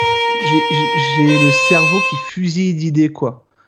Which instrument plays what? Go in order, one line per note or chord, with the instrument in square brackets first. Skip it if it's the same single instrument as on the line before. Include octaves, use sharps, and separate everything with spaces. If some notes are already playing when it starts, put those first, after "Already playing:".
Already playing: [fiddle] A#4
A#4
C5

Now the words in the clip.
j'ai le cerveau qui fusille d'idées, quoi.